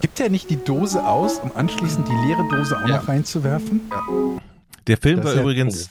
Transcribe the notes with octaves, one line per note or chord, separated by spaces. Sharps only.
F#4
G3
D4 G#5
E4 C#5
A3 D#4
A#5
D#6 G6
A3
B5 D#6
F#3 C4 F#4 G#4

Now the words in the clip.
Gibt er nicht die Dose aus, um anschließend die leere Dose auch Ja. noch reinzuwerfen? Der Film Das war ja übrigens cool.